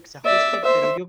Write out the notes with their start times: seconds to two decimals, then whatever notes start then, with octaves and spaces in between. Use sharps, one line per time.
0.25 D5 E5
0.65 C5 E5